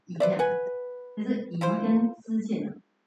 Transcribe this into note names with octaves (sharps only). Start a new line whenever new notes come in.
B4 C5 D5 E5
B4 F#5 G#5
E4 F4 C5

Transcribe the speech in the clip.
疑呀，就是疑跟知见啊。